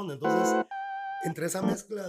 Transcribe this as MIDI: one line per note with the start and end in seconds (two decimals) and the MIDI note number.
0.25 0.61 57
0.25 0.61 64
0.25 0.61 66
0.25 0.61 71
0.25 0.61 72
0.25 0.61 78
0.71 1.31 79
1.62 1.74 53
1.62 1.74 55
1.62 1.74 57
1.62 1.74 58
1.62 1.74 62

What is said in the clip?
onda. Entonces, entre esa mezcla